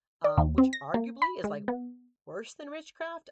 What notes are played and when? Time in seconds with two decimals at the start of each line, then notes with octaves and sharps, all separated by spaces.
0.24 D5
0.37 D#2
0.58 C4
0.73 A#6
0.94 A#3
1.22 B5
1.44 G#3
1.68 B3